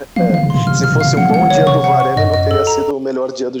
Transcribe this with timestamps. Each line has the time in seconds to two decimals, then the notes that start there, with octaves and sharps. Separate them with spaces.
0.16 F3 F5
0.30 D#3
0.34 F5
0.42 C#3
0.50 A#2 C6
0.67 C3 F6
0.80 C3
0.84 F6
0.92 A#2
1.00 C3 F5
1.17 F3 F#5
1.30 F#3
1.34 F#5
1.42 D#3
1.50 C#3 C#5
1.67 C3 C#6
1.84 F#5
2.00 C#6
2.17 F#2 D#5
2.34 D#5
2.51 A4
2.67 A#5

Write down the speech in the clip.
é, se fosse um bom dia do Varane, não teria sido o melhor dia do